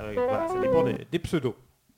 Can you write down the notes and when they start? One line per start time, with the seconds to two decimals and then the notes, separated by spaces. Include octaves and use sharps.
0.17 B3
0.28 C4
0.38 E4
0.49 B2 G3 C4 F#4
0.63 C5
0.72 B4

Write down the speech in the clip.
voilà, ça dépend des, des pseudos.